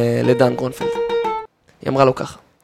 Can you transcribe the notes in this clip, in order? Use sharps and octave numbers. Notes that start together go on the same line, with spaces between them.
A#4
A#4
A#4
A#4
A4